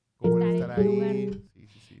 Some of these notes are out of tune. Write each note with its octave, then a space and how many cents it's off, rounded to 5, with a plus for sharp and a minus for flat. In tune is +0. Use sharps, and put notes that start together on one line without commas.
F3 +0 A#4 +0
G3 +0 G#4 +0